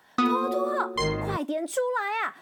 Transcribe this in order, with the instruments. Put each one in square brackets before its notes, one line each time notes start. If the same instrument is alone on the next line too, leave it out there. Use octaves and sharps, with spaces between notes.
[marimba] A#3 F4 A4 [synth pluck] B3 [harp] D#6
[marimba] F#4 C#5 F#5
[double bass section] G#1 D#3 [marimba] A#4 [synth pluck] C6 C7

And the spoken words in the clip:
托托，快点出来啊！